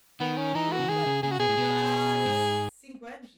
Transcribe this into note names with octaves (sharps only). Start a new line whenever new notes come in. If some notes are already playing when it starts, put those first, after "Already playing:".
D#3 B3
C#4
E3 D#4
F#4
C#3
D#3 G#4
C#3
C#3 G#4
F#4
B2 G#4
A2
B2
G#2